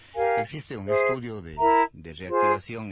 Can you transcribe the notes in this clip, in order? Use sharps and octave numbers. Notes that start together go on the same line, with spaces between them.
G4 A#4 F5 G#5
G#4 C5 E5
E4 A#4 E5 A#5
F4 G#4 C5